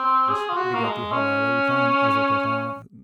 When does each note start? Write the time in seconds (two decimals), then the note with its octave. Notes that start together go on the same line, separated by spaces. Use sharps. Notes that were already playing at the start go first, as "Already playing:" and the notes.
Already playing: C4
0.29 G#4
0.49 F4
0.57 F#4
0.75 A#3
0.84 G#3
1.12 C#4